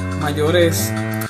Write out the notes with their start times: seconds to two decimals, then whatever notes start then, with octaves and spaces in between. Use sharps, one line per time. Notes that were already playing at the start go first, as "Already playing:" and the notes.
Already playing: F#2
0.34 G2
0.77 A2